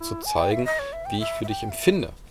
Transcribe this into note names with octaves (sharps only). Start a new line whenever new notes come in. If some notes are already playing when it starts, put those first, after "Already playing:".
Already playing: E4
G#5
G5
E5
D#5
C#5
E5
G5
E5
E5
G5
E5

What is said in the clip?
zu zeigen, wie ich für dich empfinde.